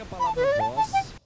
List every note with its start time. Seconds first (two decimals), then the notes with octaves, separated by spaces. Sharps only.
0.20 B5
0.27 A5
0.36 B4
0.44 C#5
0.52 D5
0.60 A5
0.77 A5
0.93 G5